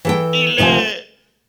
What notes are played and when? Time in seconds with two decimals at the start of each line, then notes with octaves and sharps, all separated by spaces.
0.05 E3 A4 G5
0.58 D2 C3 F3 G#5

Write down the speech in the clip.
y le